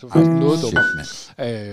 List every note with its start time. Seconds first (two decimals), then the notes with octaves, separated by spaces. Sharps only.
0.15 E3
0.76 F#6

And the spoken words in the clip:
Så er det faktisk noget dummere. Shit, mand.